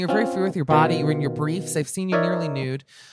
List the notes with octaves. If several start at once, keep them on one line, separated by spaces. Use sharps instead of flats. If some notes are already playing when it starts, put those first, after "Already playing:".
C4 C#4 F4
B2 D#3 F4
D#4 A#4 C#5 D5 E5